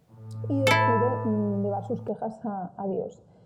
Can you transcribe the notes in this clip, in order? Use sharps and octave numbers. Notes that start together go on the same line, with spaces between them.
A2
E4 A4